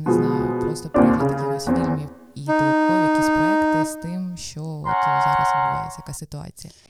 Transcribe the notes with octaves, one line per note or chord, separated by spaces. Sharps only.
B2 F3 G#3
D#2 A#2 C4 D4
C#3
E2 C4
D#4
C#4 F#5 A#5 C6